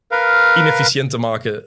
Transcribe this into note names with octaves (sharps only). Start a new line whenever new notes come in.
A#4 B4 F5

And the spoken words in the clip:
inefficiënt te maken.